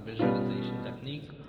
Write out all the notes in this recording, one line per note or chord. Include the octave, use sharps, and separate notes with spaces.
B2 G3 B3 C#4 F4